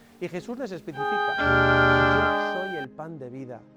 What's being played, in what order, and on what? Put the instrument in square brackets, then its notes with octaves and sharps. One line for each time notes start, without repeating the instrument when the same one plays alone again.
[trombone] G#4 [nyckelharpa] G5
[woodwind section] D#2 B2 F6 [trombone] G#3 [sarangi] D4